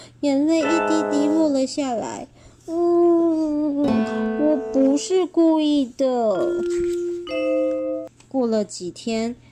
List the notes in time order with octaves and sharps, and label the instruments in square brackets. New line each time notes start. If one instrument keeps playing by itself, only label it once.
[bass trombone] G#2 [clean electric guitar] B4 E5 A5
[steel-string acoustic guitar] A3 B3
[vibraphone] F4
D#4 C5 E5